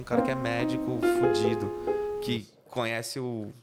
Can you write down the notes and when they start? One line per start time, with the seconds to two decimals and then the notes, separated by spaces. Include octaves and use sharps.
0.12 A#3
0.17 C4
0.59 D#4
1.03 F4
1.15 F4
1.23 G#4
1.44 G#4
1.87 G#4